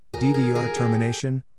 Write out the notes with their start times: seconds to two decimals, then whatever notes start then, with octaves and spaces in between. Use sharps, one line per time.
0.14 G#4 A#4
0.34 G#4 A#4
0.55 G#4 A#4
0.76 G4 A4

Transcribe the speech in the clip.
DDR Termination,